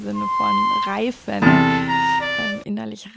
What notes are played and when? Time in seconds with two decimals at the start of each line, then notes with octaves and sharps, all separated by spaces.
0.15 C6
1.42 E2 C3 A4
1.88 A#5
2.21 D5